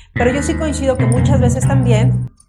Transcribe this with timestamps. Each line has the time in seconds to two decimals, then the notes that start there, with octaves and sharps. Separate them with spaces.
0.16 D#2 G#2
0.99 B2 C4
1.16 B1 F2 C#3 A#3
1.62 B1 C3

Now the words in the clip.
Pero yo sí coincido que muchas veces también